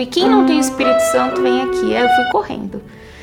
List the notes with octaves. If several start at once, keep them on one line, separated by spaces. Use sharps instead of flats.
C4
E5
F#4
F#5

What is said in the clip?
E quem não tem o Espírito Santo, vem aqui. Aí eu fui correndo